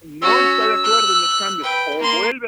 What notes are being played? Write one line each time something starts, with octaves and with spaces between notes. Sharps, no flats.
C#4 F#4 E6
F#6
B4 G5
A#3 C6